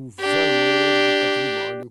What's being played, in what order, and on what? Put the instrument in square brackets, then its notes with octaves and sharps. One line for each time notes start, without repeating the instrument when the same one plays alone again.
[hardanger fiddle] D4 G4